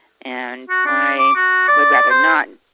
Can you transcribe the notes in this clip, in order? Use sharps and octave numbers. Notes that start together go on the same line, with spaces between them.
F#4
D4
D6
F#4
D5
C5